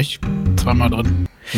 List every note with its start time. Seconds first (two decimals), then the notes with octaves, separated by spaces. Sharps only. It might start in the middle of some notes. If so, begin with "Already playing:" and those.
0.23 D#3 G3
0.46 F#2
0.59 D#3 F#3
0.71 E2
0.88 A3
1.05 F2 C#4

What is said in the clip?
ich zweimal drin.